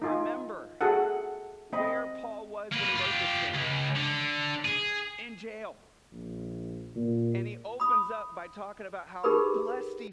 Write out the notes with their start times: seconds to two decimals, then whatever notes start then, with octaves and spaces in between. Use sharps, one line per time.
0.02 D#4 F4 G#5
0.81 F#4 G#4 A4 F#5
1.73 C4 D#5 B5
2.72 A#3 B4
2.96 F4 G4
3.54 C#2
3.96 D3
4.65 G#4
6.12 A#1
6.96 A#2
7.80 B5 D#6
9.24 D#4 G4 G#4 A#4 B4 B5